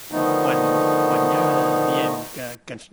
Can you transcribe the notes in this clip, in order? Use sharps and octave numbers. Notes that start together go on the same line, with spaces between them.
D3 D#3 F3 A3 B3 D#4